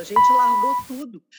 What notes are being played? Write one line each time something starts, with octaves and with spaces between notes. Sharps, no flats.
B5